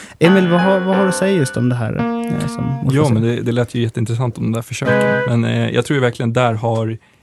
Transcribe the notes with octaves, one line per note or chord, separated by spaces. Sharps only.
D2 F#6 F#7
F#2 C4 G#5
G2 C4
A#3
C3 G#3 B4 G6 G#6